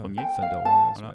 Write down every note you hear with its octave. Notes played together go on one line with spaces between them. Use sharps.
G5
F5
A5